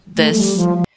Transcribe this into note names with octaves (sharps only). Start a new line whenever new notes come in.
A3
F3
G3
F3